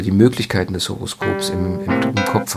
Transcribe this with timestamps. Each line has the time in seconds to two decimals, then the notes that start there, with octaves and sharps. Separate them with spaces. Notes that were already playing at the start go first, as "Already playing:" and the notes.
1.22 G3
1.88 A2 C3 A#3 C4
2.17 C4 B4 F5 G5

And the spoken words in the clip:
die Möglichkeiten des Horoskops im, im, im Kopf